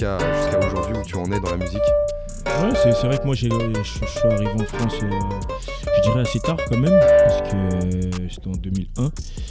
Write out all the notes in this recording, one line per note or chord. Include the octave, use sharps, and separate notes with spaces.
D3 G3 B3 B4
D5
C#5
C5
B4
B4
A#4
C5
C#5
D5
A#2 G3 A#3 C#5
D5
C5
C#5
B4
C#5
D5
C#5
A#4
G#4
D3 F3 A#3 G4
A4
A#4
B4
C5
C#5
D5
C5
C#5
C5
C#5
C#5
D5
D3 G3 B3